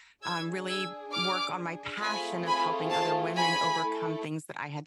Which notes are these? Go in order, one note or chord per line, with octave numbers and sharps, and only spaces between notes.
D4 G#4 E6 G#6
E6 G#6
D6 F6
A3 C4 F4 G#4 G#5 B5
G#5 B5
F5 A5
G#5 B5
A3 E4 A4